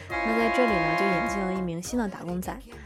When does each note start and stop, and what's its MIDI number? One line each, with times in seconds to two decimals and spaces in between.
0.11 1.64 61
0.11 1.64 64
0.11 1.64 65
0.11 1.64 72
0.11 1.64 73
0.11 1.64 75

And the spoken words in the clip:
那在这里呢，就引进了一名新的打工仔。